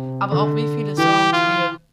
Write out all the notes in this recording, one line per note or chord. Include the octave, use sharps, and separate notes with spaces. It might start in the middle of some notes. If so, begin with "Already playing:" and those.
Already playing: C3
D3
E3 G4
F4